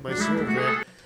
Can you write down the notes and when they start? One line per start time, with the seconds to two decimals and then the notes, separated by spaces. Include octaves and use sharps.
0.08 F#3 D4
0.18 G#3 E4
0.28 A3
0.38 G#3
0.47 A3 F#4
0.57 G#4
0.67 A4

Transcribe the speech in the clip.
Mas se houver,